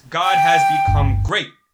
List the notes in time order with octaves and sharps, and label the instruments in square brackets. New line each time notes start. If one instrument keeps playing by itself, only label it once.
[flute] G5
[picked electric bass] D1 G1